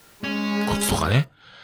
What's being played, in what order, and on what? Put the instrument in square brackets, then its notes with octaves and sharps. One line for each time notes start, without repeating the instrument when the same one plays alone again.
[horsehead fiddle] G#3 [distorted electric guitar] C#4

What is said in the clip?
コツとかね？